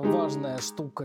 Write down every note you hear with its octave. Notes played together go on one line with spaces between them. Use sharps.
G#3 D#4 G4